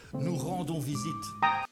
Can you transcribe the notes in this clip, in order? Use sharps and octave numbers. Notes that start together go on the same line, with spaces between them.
C#3 A3 C4
D4
G#2 D6
G5 A#5 D#6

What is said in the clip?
nous rendons visite